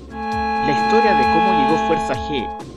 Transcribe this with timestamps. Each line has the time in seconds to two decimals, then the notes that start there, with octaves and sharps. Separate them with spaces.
0.13 A3 G#5